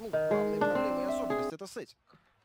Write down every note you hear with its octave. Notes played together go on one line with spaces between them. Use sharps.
D#3
G#3
D4
C4
E5
G#4